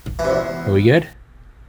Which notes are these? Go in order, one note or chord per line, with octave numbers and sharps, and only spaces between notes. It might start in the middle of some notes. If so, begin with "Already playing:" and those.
E3
C3
E2